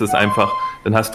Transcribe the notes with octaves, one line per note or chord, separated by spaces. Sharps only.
F#5
C#6
C6